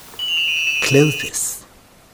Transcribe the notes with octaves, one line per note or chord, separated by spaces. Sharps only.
F#7
F7
E7
D#7
E7
E7
D#7
E7